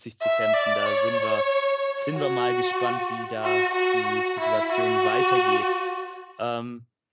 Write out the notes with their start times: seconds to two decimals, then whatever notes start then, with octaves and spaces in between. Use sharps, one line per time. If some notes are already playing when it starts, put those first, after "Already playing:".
0.22 E5
0.54 D5
0.86 C#5
2.14 F#4
3.44 F#4
3.75 F#4
4.07 F#4
4.40 E4
4.72 F#4